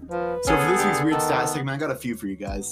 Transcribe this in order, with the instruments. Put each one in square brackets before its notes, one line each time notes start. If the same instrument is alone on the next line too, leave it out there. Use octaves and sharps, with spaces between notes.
[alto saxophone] F3 [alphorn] B4
[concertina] B3 G#4 A4 [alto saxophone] C#4
[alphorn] D3 [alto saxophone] G4
[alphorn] D#3 [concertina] B3 [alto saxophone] A4